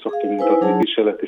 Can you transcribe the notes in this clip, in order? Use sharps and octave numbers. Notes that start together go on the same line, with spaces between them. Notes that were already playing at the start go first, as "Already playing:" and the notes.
G#4 F5
D#4 E4 B4 C5 G#5
F#3 D4 G#4 C#5 A5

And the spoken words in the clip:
szoktunk mutatni, kísérleti